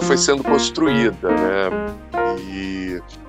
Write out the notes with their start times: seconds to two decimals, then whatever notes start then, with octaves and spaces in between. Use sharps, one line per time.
0.01 F3
0.45 A#3 F4
0.86 C#3
1.29 A#3 D#4
1.71 G#3
2.14 F4 A#4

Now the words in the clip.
foi sendo construída, né? E